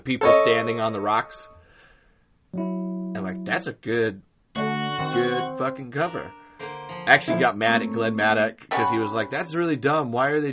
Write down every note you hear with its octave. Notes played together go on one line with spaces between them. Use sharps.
A4 C#5 D#5
F#3 E4
D3 A3 F#4
D#3 C4
D4 A#4
D3 A#3 C5
F3
F3 G3 E4
A3 A#3 C4 C#5
G3 B3 C#4 B4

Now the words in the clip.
people standing on the rocks. I'm like, that's a good, good fucking cover actually got mad at Glenn Maddock because he was like, "That's really dumb. Why are they